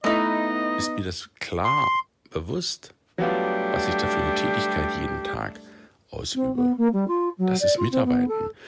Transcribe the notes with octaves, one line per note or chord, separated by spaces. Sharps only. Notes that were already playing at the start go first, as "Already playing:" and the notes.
A3 B3 D#4 E4 D#5
C6
F#3 G3 A3 B3 D4 F4 G4
C4
B3
A#3
G3
F4
F#3
D5
F4
C4
B3
A4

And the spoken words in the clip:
Ist mir das klar, bewusst, was ich da für eine Tätigkeit jeden Tag ausübe? Das ist Mitarbeiten.